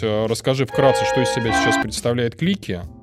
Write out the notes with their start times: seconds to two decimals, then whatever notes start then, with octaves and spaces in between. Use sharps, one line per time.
0.73 A#4 C5 G#5
1.49 C#4 E4 F5 G5 C6 B6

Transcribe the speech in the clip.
Э, расскажи вкратце, что из себя сейчас представляет Клики,